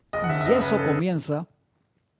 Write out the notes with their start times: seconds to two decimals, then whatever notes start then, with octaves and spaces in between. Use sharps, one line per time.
0.13 F#1 D#5
0.24 F#5
0.29 F#1 E5
0.41 E5
0.46 F#2 D#5
0.61 C#3 B4
0.77 C#3 A4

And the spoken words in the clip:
Y eso comienza